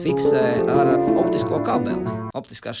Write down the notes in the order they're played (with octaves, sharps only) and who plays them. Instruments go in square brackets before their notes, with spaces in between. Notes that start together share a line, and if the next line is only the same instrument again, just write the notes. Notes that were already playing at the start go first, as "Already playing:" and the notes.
Already playing: [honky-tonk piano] F3
[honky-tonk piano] C#3 [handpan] G#4
[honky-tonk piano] D4 [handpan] A4
[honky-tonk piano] A3
[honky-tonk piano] F3 [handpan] G4
[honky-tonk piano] C#3 [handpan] F4
[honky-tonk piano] D4 [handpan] F4
[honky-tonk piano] A3 [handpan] E4
[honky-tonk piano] F#3
A2
D4
B3
F#3
A2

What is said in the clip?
fiksē ar optisko kabeli optiskās